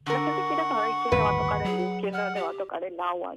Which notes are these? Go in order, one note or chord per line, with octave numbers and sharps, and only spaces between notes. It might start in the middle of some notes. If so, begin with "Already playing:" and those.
D3 A#4 F#5 C#6
G1 D#2 A2 B4
F#3 G#4
F#5 F6
G4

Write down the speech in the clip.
La gente quiere saber quién le va a tocar el luz, quién le va a tocar el agua.